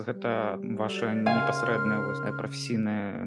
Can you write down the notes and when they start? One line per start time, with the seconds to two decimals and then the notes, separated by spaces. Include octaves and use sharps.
0.13 G3
0.87 F#3 A4 D5
1.26 D#2 C#3 F5 G#5 C6 F6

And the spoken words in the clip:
гэта ваша непасрэдная вось прафесійны